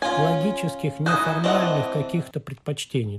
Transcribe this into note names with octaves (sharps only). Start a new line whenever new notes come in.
C#4 F4 G#5
D#4 E4 F#4 G#5 D#6 F#6 G6
E3 C4 A4 D5 D#5 F#5